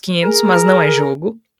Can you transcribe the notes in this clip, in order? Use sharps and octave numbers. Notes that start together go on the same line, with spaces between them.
G#4 A#4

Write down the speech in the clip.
500, mas não é jogo.